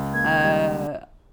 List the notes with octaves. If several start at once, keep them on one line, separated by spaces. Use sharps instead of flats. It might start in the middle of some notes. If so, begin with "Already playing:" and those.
Already playing: C#2
A#3 G#6
G3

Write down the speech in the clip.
Euh,